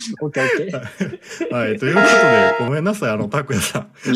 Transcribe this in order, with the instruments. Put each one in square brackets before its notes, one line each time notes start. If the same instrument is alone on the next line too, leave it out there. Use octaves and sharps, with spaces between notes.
[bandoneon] A#4 E5 F5 G#5 A#5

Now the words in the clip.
オッケーオッケー。はい。ということで、ごめんなさい、あの、拓也さん。